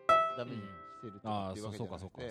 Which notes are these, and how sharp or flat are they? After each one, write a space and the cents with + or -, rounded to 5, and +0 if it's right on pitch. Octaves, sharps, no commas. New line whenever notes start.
E5 -15